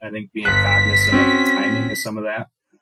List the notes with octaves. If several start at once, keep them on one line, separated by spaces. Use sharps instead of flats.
G1 F#6 B6
C4 C#4 F#4